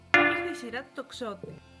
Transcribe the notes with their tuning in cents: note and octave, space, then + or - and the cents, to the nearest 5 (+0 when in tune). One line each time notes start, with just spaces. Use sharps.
D4 +5 F4 -15